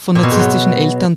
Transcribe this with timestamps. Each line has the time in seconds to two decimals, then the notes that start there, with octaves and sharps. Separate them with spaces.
0.15 A#2
0.23 B2
0.31 G#2
0.39 F#3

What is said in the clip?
von narzisstischen Eltern